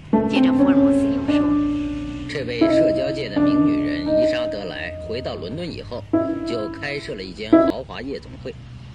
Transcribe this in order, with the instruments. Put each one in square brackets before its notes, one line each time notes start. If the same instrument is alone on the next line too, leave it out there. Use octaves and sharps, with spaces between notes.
[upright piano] A3
C4
C#4
D4
E4
D#4
D4
D#4
E4
E4